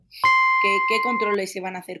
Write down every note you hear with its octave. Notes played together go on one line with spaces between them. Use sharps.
C6 C7